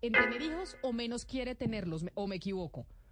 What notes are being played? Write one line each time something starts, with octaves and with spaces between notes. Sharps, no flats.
B3 F4 G#4 B4 C5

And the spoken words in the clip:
en tener hijos o menos quiere tenerlos, o me equivoco,